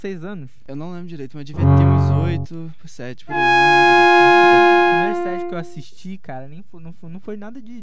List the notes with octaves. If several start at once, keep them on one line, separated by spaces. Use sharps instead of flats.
F#2 C#3
F4 G#5